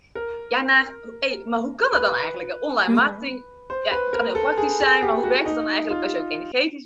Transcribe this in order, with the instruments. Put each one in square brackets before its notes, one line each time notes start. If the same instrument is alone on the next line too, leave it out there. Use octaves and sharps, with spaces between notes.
[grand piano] A#4
B4
C5
B4
A#4
A4
G#4
G#4
G4
F#4
D#4
F4